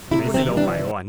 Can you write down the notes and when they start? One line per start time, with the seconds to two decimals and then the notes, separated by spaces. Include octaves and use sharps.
0.11 C3 E4
0.34 C4
0.57 E3 D4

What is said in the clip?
没事都百万。